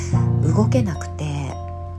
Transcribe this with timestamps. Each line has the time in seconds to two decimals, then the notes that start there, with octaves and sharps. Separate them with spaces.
0.13 A#2 D3 F3